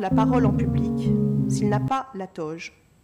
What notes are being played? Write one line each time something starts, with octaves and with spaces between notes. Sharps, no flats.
D#2 C4
C#3
B3
A#3
C#3
C#2 G#3
C3
C3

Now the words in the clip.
la parole en public s'il n'a pas la toge,